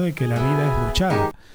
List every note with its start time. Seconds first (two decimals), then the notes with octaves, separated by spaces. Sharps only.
0.19 G#4
0.36 B2 B3 E5
1.10 D#3 G#3 D#4 G4